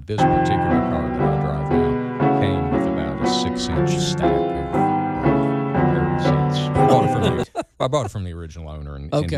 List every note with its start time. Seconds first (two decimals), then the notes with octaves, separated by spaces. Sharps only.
0.18 F2 C3 D#3
0.69 B2 F#3 B3 E4
1.19 D3 G3 A#3
1.70 B2 G#3 B3
2.20 C#3 E3 A3 C#4 F#4
2.71 A2 F#3 A#3 C#4
3.21 A#2 F#3 B3
3.72 F#2 D3 F3
4.22 E3 G#3 C4 F4
4.73 G#2 D#3 G3 B3
5.23 C#3 E3 A3 C#4
5.75 F2 D3 F#3 B3
6.25 D3 F#3 B3 D4
6.75 C3 D#3 G#3 B3
7.25 B2 F#3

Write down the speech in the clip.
This particular car that I drive now came with about a six inch stack of of repair receipts. I bought it from the I bought it from the original owner, and, Okay.